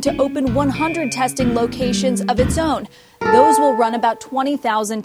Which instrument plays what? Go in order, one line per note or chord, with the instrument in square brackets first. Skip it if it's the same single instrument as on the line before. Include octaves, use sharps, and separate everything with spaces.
[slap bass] C#4
A#1
C#3
A1 D2 A#3 B3
G3 A#3
D#2 C3 F#3 A#3
[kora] A4 A#4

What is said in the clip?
to open 100 testing locations of its own. Those will run about 20,000